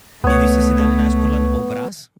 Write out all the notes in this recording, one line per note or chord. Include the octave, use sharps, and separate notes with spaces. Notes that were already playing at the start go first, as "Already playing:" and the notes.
C#2 A3 B3 C#5